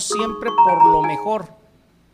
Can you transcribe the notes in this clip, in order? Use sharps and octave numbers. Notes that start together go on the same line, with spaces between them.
G#4 D#6
C#6
D#4
D#4 C#6
A#5
C#5 G#5
A#5
G#4
D#4 G#5